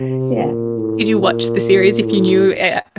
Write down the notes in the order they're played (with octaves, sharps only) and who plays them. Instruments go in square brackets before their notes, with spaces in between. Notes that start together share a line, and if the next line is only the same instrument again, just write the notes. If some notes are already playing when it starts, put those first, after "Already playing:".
Already playing: [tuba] C3
A#2
A2
A#2
A2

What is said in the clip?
yeah. Did you watch the series if you knew a